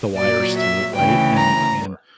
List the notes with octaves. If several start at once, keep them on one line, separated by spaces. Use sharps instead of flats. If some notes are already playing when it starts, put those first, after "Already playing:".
A#2 F#3 D5
E5
D2 C#3 E3 G5
A#5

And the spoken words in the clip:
the wires through it, right? And sure. and